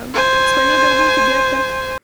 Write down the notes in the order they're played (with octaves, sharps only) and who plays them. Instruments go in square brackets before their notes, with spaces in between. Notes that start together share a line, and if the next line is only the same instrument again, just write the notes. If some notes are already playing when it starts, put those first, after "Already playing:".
[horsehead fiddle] C5 G#5